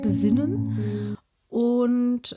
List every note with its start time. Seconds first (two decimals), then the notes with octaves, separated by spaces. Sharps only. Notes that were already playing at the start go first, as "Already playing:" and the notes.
Already playing: C#4
0.08 A2
0.32 A2
0.55 A2
0.78 G#3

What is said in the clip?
besinnen und